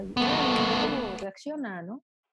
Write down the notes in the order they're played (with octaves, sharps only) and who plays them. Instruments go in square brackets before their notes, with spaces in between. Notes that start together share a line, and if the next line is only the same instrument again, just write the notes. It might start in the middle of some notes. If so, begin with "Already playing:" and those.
[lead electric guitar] A3 B3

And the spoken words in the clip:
órale, mi chavo, reacciona, ¿no?